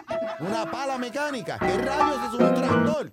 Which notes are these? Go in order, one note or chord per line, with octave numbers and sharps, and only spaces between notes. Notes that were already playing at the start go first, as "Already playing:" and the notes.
E5
E4
B1 F#4 G5 B6
G#5 A5 D6 E6
F3 B3 C4 F4 D#5 E6
G#2 E3 A#3 B4 D6 F#6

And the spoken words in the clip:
una pala mecánica. ¿Qué rayos es un tractor?